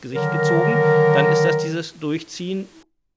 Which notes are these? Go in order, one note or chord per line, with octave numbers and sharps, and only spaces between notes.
D3 D#3 F#3 A#4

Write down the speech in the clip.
Gesicht gezogen, dann ist das dieses Durchziehen